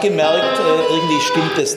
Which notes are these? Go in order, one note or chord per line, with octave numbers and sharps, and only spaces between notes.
G#4
C4
B4
G4 G#4